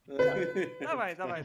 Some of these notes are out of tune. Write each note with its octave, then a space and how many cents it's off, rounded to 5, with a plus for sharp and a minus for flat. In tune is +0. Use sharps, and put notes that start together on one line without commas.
B4 +30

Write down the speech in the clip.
Está bem, está bem.